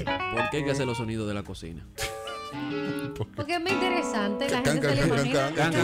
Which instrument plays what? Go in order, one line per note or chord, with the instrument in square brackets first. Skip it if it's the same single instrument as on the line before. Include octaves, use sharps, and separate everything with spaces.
[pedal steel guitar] C#4 E4 B4
F#4
D#5 G#5 A5
C#3
A#4
[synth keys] A4 G5 D6 [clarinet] C#5
[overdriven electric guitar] D5
[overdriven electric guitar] C3 [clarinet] D4
[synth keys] D#3 G#4 E6 [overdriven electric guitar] C#4
[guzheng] A3 B3 C#4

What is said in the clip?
¿Por qué hay que hacer los sonidos de la cocina? Porque es muy interesante, la Can, gente can, se le imagina.